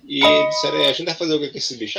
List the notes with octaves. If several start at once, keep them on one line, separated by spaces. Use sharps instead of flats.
D#5 B5 C#7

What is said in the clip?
E disseram, a gente vai fazer o que com esse bicho?